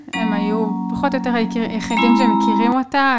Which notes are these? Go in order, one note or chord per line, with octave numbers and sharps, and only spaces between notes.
F#3 A#3 C#4 A#5
A#5
G#3 C4 E4 B5
A#5
A#5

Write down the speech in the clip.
הם היו פחות או יותר היחידים שמכירים אותה.